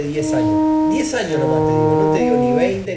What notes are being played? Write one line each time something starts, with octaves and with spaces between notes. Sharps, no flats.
D#4
D#3
B3